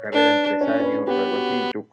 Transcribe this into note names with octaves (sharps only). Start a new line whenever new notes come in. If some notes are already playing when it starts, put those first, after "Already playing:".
Already playing: C#5
D4 B4
C#4 C#5
C#5
B4
B3 G4
F#4